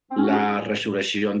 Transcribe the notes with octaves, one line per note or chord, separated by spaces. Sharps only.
C4
C#4
F#4
C#4
G#4